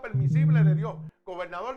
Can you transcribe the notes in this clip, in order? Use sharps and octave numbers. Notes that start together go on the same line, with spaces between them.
C3
C#3
D#3